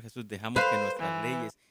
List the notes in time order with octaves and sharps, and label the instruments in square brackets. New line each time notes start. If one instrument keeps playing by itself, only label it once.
[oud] B4 F5 [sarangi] C5
[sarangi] E3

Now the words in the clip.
Jesús, dejamos que nuestras leyes